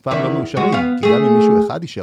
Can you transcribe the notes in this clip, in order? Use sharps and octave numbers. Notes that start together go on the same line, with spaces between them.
E2 D#3 E4
G#3 F#4
B3 F5
A3 G#4